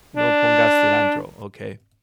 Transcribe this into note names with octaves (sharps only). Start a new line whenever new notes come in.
D4